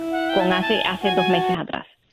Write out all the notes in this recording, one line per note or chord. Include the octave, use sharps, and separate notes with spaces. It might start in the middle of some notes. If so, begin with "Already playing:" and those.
Already playing: E4
F#5
G5
A5
G#5
A5
G#5
F#4 G#5
G#5
A5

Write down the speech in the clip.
con hace, hace dos meses atrás.